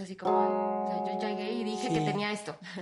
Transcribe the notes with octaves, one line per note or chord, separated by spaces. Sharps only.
F#3 G#3